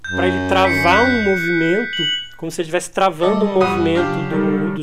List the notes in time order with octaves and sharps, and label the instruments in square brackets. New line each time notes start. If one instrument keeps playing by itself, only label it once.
[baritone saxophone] F#2 [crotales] G6
[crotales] B6 C#7
F#6 G6 B6
F#7
[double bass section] D#3 G3 [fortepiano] A4 D5 D#5
[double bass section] F#2 C3 [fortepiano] G3 F#4 D#6
[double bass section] C#3 F#3 [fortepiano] D4 F4 G4
[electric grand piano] D#3 G3 A4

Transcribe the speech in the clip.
para ele travar um movimento, como se estivesse travando um movimento do, do